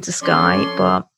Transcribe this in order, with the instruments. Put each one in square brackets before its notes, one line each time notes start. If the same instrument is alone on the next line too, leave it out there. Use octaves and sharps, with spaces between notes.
[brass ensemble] F3 A4 C#5 [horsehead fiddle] C#4 [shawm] D5 [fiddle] C6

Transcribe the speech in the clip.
to Skye, but